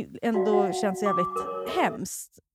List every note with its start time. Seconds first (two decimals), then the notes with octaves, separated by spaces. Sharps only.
0.34 F#4 D5 F5
0.53 F#5
1.06 D6
1.36 A#4 C#5
1.65 A4 E5